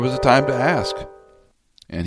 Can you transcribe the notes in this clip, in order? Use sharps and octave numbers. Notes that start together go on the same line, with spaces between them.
D#4 G4 A4 B4 C5 D5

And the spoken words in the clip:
was a time to ask and